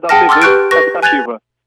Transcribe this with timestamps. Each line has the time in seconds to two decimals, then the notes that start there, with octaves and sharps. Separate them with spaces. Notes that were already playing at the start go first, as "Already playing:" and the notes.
0.09 G#4 F#5 G5 A5 F6 A#6
0.29 C6 D6 E6 F6 A6
0.42 G4 B4 C#6 F#6 G6 D7
0.71 B4 C#6 A#6
1.02 G#5 F#6 G#6 A6 F7